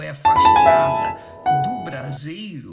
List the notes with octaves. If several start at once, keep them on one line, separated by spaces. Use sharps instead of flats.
A5
B5
A5
G#5
E5
F#5